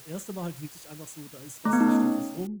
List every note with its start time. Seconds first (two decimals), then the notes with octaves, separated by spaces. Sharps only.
1.65 A3
1.73 B3
1.80 D#4
1.88 C#4